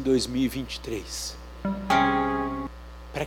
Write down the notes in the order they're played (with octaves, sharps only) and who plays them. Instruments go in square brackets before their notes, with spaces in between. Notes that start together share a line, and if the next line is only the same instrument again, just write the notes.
[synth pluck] G3
[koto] C3 C#4 [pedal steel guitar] G#4 [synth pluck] G5 F6